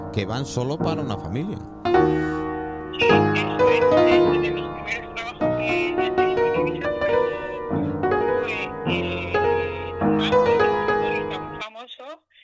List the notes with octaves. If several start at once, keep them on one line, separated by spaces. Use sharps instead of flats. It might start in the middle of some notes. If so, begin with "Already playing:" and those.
Already playing: G#1 F#2 D3
A#1 G#2 D#3
F4
D#2 F#4
D#3
A#4
G#1 G#2 F3 G#4
B4
A#4
B4
D#4
F4
F4
D2 D3 F3
B1 B2 D#4
F4
F#4
F#4
A#4
D#2 D3 F3 B4
D5
D5
A#4
B4
G#1 F#2 D3
F#4
G#4
A#4
B4
F1 F2 F3
G#4
A#4
G#1 G#2 D#3
B4
A#4
G#4
G#4